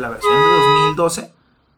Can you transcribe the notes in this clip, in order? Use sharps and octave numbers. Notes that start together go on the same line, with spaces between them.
G#4 B5 D#6